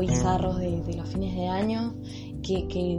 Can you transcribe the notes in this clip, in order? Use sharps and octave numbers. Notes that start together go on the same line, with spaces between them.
G#1 B2 E3